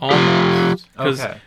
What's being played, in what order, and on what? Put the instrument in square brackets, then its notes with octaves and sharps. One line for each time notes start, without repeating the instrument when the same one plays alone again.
[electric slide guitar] F3 F4 G4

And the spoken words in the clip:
Almost. Because Okay.